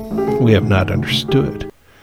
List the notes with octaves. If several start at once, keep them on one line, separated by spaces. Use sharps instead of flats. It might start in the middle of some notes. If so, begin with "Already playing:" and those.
Already playing: A3
A1
G4
D2 G#4
D#3
D2
D#3
D2
D2
D#3 G4
G#2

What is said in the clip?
we have not understood.